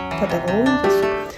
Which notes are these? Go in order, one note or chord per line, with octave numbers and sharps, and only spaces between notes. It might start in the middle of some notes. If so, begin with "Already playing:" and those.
Already playing: F#3 C#4
E3
C3
C3
D4
A3 G4
A3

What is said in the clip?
方が多いです。